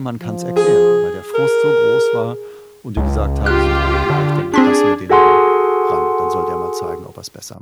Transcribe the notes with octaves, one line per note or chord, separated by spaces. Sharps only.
F3
G#4
A#4
C#2
F4 G4 F6 F#6
D3
C4 D4 G#4 C6 B6
F#4 G#4 A4 F#5 G#5 C6